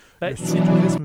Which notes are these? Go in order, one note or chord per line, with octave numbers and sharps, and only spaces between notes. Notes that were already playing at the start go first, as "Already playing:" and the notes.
B2 E3 F#3 D4